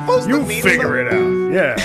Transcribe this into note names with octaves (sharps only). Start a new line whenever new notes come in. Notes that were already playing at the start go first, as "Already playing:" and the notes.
Already playing: D3
B3
E2
B3
B2
F#3 F#4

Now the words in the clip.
supposed to you mean figure something. it out. Yeah.